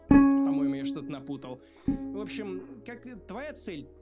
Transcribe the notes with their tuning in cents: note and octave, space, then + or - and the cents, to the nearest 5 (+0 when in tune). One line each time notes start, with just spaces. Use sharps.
C#4 -10
C#4 -40